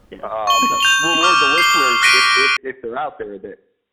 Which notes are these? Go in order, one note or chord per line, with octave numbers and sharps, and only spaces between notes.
C#6 G7
G6 F7 G7
C#6 D6 F6
C7 G7
F6 F#6 A#6 B6 D7 D#7